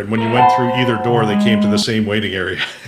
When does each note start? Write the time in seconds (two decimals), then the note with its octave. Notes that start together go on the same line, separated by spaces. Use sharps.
0.18 A3 A#4
0.36 C5 F#5 A5 B5
1.09 C#3
1.30 G#3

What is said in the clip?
And when you went through either door, they came to the same waiting area.